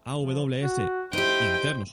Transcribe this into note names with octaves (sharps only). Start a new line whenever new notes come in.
F3
F#4
D#4 E4 G4 C5 G5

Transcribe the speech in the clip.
AWS internos